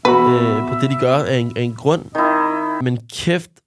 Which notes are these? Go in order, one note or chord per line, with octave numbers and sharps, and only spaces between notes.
B2 F#4 B4 E5 B5
D#3 E4 D#5